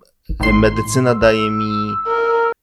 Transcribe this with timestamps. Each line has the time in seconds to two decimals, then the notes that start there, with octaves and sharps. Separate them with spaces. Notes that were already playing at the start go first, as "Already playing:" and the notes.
0.40 G#1 A2 C6
1.09 E6
2.07 A#4